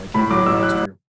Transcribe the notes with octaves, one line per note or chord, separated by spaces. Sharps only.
A2 B5
F#3 D6
A1 E6
F#6